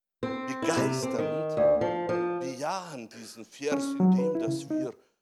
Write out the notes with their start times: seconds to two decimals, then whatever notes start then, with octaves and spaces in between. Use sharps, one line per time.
0.23 C4
0.62 E4
0.77 C3
1.03 C4
1.18 D#3
1.57 D2
1.81 F3
2.09 F3
3.72 C#4
4.00 F#3
4.18 B4
4.35 E4
4.47 C#3
4.70 D#4